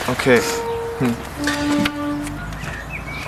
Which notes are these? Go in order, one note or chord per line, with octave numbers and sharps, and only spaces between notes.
A#4
D4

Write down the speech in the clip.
Okay. Hm.